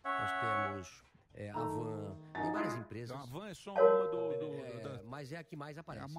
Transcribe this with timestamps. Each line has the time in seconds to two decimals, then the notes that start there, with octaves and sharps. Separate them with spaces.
0.05 C#4 C#5 E5 F#5
1.54 D#3 A3 A#5
2.35 F#2 D#4 A6
2.54 G#3 E4 F4
3.76 F#4 A#4 C#5 F5 A5